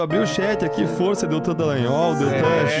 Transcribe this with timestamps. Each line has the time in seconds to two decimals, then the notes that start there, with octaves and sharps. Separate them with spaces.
0.10 C#3 D#5
0.32 C#3
0.42 A4
0.53 C#3
0.74 A#3
0.95 F#3
1.16 A#3
1.38 F3
1.59 A2
1.81 A#3
2.02 A#3 G4
2.22 A2 F#4
2.43 A2 B4